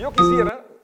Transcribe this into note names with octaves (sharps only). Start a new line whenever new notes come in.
F3 D#6